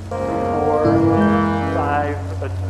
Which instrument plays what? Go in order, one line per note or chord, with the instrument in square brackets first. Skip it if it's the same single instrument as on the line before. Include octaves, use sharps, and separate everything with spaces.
[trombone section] C#2 [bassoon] A#3 [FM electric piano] C5
[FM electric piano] G#2 C#3 E4 [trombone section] E3
[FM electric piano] G#3 G6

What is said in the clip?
three, four, five, uh,